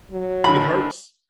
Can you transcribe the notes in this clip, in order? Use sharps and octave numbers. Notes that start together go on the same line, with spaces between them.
F#3
F#1 D3 B5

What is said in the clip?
It hurts.